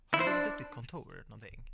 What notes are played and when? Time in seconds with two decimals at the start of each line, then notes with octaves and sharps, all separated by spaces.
0.14 E4
0.20 C5
0.27 D4